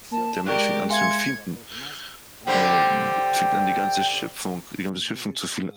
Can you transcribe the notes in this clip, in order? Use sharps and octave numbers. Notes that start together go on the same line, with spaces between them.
A#3 A5
G#3 G4 A#4 D5 C#6 F#6
E5 F5 G#5 C6 G#6 C#7
D3 G3 C4 G5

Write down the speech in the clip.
der Mensch fängt an zu empfinden äh, fängt an, die ganze Schöpfung, die ganze Schöpfung zu fühlen.